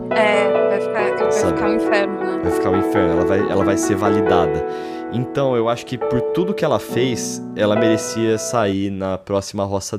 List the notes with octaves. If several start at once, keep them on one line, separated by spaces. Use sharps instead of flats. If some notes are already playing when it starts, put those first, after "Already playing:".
Already playing: B2 F#3 A3
B4 E5
A4 D5
D5
B4 E5
F#4 B4
B4
A4 D5
E4 A4
B4
E4 A4
F#4
E4
F#4
E4
A4
F#4
E4 A4
E4 A4
F#4
E2 E3 A3 F#4
E4
F#4
E4 A4
F#4 B4
A4 D5
B2 F#3 A3
B4 E5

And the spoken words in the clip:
É, vai ficar, vai ficar um inferno, né? Vai ficar um inferno, ela vai, ela vai ser validada. Então, eu acho que por tudo que ela fez, ela merecia sair na próxima roça